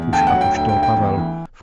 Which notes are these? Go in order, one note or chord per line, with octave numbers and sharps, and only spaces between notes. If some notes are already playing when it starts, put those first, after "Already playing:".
Already playing: E2
D2 G5 A5
F#5
F#3
G5
D2 G5
G5
D2
G5
E2
E3